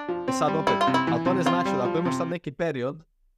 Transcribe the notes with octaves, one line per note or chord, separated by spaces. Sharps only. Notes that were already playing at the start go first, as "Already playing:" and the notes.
Already playing: D4
F3
C4
G3
G3 E4
F4
C3
E4
E3
C3
C4 F4
G3
F3
C3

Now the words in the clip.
I sad opet, ali to ne znači da ako imaš sad neki period